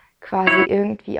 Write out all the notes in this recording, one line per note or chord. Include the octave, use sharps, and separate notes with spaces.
F#3 E4 C#5